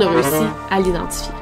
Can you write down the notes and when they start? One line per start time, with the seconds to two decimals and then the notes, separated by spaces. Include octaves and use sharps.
0.06 G3
0.14 B2
0.22 C#3
0.31 D#3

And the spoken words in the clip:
a réussi à l'identifier.